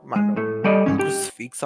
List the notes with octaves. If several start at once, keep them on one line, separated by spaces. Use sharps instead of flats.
G#3
A2 A3
G3 A4 D5 D#5
G#2 C#3 C#4
G4